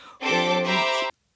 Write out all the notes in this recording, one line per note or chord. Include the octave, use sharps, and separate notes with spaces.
C4 D4 G4 A4 D6 G6
G4 C5 E5 A#5 B5 D6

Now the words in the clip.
Und